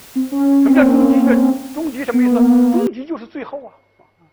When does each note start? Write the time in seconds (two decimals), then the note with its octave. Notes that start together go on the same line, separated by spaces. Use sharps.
0.15 C4
0.32 C#4
0.65 C4
0.81 A#3
2.14 B3
2.31 A#3
2.48 B3
2.63 A#3